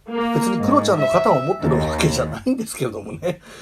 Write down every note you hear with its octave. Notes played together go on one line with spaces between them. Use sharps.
A#3
G#2
E5
D#2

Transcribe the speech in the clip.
別にクロちゃんの肩を持ってるわけじゃないんですけれどもね。